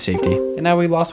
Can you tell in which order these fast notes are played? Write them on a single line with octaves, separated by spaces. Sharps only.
G4 A#4 C4 C5